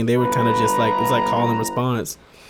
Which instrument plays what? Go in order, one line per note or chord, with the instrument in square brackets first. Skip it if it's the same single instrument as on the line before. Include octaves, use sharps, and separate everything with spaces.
[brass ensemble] G1 A#5 [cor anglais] B4